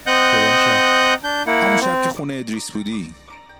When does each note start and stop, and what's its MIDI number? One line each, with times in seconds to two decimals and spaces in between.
0.07 1.14 60
0.07 1.14 75
0.07 1.14 78
0.07 1.14 87
0.07 1.14 90
0.07 1.14 91
1.24 1.43 62
1.24 1.43 91
1.47 1.79 58
1.47 1.79 64
1.47 1.79 78
1.81 2.09 60